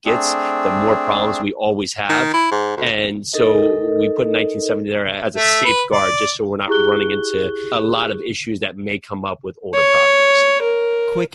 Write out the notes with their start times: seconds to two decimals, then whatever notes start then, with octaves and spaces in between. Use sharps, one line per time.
0.06 A3 C4 D4 G#4
2.09 D#3
2.34 E4
2.52 G#2
2.77 D2
3.33 D#4 A4 A#4 D#5
5.36 A3 E5
5.65 B4
5.92 D5
6.68 E4 G4 G#4 C#6 F#6 G7
9.74 C#5
10.63 A#4